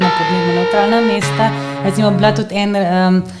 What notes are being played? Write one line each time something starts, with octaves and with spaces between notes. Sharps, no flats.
A#4 A5
C#3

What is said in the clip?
na podnebno neutralna mesta, recimo bila tudi en um,